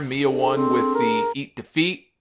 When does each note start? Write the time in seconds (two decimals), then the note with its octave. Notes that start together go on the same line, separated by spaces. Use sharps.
0.24 D4 G#4 A4
0.53 C4
0.95 A#4